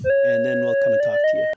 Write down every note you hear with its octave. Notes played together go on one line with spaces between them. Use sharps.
C5
C#5
D5
D5
D#5
D#5